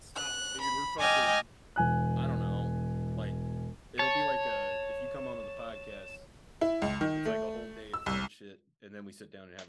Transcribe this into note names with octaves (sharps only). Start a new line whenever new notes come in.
F#6
B5
D#5 G5 G#5 D6 F6
E1 G#5 F#6
C#5 A5
E4
C#2
D#3
A3
E6
C2